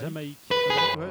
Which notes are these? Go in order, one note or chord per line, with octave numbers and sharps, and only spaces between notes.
B4
G#4
B4